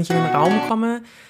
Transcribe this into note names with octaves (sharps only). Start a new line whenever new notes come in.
B2 F#4
C#4
D4